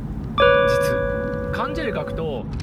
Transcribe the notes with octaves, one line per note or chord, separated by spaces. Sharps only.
B4 C#5 D6